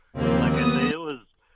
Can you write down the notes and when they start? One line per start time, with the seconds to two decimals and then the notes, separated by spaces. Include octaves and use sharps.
0.18 D#2 C#3 F3 F#3 A#3 C4
0.53 B3 D#6